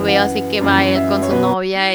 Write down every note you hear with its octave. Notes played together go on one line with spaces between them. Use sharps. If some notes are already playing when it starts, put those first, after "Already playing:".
Already playing: F#2 E3
F#5
F#2 E3
E5
C#5
B2 B4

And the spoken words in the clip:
veo así que va él con su novia